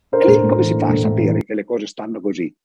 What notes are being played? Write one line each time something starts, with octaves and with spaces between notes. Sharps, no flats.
D4 A#4 C5
A2
A3
E3
D4
A2
A3
E3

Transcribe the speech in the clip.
E lì come si fa a sapere che le cose stanno così?